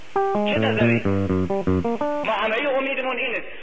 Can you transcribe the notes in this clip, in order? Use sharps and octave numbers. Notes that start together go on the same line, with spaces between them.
G4
G#3
A2
A#2
G2
F#2
G3
F#2
A#3
D4